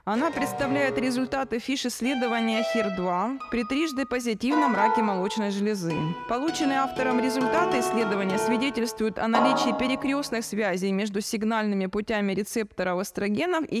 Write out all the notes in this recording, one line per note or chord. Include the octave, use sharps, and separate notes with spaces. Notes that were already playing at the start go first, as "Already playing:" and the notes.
A#4 C5 A5 A#5
D3 G3
C#3 D4 A#4
G5
E5
D#6
F4 B4 B5
A4 A#4
B4
F#5
E5
A3
F5
A3
F#4
E5
A#4
A3
D#3 C#4 B5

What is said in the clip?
Она представляет результаты фиш-исследования ХИР-2 при трижды позитивном раке молочной железы. Полученные автором результаты исследования свидетельствуют о наличии перекрестных связей между сигнальными путями рецепторов эстрогенов и